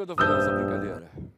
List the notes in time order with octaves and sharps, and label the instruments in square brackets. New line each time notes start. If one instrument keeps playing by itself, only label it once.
[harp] F1 A#1 [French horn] G2 [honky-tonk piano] D#6 E6 G6